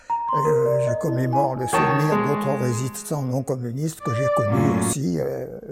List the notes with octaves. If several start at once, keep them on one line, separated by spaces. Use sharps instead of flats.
A#5
C6
A#4
D5
D#5
E4
G#5
D#3 C#5 A5
G#3
D5
F#2 A2 F#3 A#3 C#4 F4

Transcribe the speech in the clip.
euh, je commémore le souvenir d'autres résistants non communistes que j'ai connus aussi, euh,